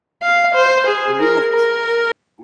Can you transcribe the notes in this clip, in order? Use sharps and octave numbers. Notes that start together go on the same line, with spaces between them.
F5
C5
G#4
A#4
A#4